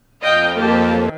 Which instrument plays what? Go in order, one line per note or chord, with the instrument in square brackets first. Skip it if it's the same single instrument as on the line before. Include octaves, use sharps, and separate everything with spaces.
[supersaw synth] F2 [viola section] D#5 F5 G5
[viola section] A#3 G4 A5